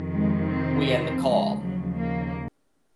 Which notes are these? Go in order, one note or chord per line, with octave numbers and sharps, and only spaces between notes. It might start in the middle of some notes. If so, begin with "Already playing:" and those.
Already playing: F2 C3 D#3
G#3
C4
D#2 C#3 F3 G#3
F#3
A#3